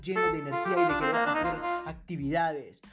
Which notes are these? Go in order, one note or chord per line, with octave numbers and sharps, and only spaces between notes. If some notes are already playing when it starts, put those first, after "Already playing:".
A4
F4
G4
F4
D4
C4
A#3
D4
D#4
F4
F4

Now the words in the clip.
lleno de energía y de querer hacer actividades.